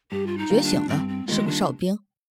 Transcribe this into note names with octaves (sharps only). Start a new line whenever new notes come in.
G2 G4
F4
D#4
D#3 G3 A#3 F4
D4
G2 C4
C4
D#3 G3 G#3 A#3 F4
D4